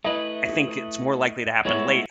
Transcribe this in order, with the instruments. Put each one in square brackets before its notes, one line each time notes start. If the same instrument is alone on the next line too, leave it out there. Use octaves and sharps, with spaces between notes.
[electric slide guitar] A3 E4 B4 [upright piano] D#5
[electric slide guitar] A2 G#3 B3 E4 [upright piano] C#5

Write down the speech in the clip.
I think it's more likely to happen late.